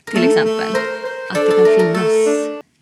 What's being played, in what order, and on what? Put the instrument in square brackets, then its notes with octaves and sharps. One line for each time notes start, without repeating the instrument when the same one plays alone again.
[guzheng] A#4
[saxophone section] A3 [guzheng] A4
[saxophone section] A3
[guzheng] A#4 [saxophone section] C5
[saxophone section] C5
[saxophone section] D4 [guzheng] A4
[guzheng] A4
[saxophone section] A3 [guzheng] A#4
[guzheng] A#4
[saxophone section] A3 [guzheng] A4
[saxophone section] D4